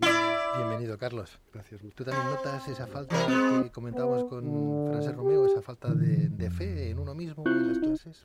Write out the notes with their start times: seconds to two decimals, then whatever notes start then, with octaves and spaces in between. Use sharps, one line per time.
0.02 E4 D5
2.11 C4
3.10 E3 G3 A#4
3.28 G#3 B3 C4
3.93 B3
4.44 D3
5.22 G4
5.87 A#2 D3 E3
6.39 F2
7.46 C4 E4 F4 C#6 F#6 G6
7.82 D#4